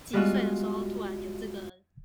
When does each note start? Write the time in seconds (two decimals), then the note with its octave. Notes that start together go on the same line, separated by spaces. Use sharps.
0.13 G3 G#3 B3 F4 F#4